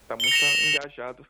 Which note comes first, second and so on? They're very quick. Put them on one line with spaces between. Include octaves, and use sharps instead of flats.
G7 C#7 F7 A#6 E7